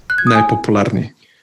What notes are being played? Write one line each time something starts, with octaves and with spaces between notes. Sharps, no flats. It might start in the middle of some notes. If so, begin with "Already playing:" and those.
F#6
G#6
D#6
G#5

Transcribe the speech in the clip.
najpopularniji.